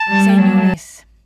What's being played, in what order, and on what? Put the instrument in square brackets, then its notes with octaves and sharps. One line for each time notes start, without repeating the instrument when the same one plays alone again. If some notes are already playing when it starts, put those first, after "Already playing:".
Already playing: [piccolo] A5
[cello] G3
[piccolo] G5
[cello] F#3 [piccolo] A5